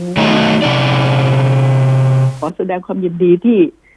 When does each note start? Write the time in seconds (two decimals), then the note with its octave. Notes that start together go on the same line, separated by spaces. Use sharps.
0.17 D#3 F#3 A3 D#4
0.62 C3 C#4 D5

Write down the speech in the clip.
ง่ายๆขอแสดงความยินดีที่